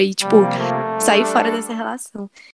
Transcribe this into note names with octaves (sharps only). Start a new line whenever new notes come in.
C3 F3 G3 A#3
A3
G3 D4 A4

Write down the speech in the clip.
E, tipo, sair fora dessa relação.